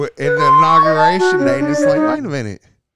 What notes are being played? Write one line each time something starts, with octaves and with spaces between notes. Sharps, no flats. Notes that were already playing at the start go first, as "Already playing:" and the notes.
B4
C6
C#6
D#5
A5
F#4
C#4
D4
C#5
D#4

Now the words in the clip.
in the inauguration day, and it's like, wait a minute,